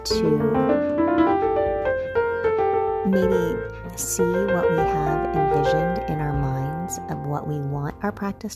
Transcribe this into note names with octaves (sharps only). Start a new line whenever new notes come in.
A3
A3
A#3
C4
D4
E4
F4
E4
G4
A4
D5
C5
A#4
A4
G4
A4
C5
A4
A#4
A#4
C5
C5
A#4
G4
F4
G4
A#4
C5
C5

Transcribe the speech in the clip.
to maybe see what we have envisioned in our minds of what we want our practice